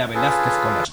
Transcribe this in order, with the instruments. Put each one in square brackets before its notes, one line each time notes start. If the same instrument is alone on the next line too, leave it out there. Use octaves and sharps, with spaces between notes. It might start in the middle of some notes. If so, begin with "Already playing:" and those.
[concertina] C#4 F4 G#4 A4 B4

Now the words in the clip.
a Velázquez con las